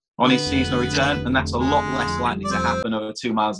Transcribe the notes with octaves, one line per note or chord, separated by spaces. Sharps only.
D3 B3 B4
F1
D3
D3
F1
F1
F1 G#3 G#4
D3
F2
G3
D5
F2 C4 C5